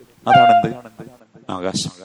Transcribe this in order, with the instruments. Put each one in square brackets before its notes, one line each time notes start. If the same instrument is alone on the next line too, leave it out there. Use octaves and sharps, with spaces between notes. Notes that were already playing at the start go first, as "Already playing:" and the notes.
[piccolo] G5
F5